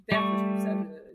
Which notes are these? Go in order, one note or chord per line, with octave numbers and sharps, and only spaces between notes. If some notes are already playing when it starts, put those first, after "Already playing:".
G3 A3 C#6